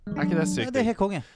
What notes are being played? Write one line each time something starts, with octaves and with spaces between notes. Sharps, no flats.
E3 F#3 G#3 D4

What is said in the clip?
Er ikke det Ja, sykt? det er helt konge.